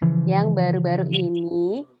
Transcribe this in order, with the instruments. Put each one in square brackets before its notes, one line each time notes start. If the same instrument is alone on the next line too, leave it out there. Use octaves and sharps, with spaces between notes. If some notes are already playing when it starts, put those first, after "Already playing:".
[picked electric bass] C#3 E3 F3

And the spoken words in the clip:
yang baru-baru ini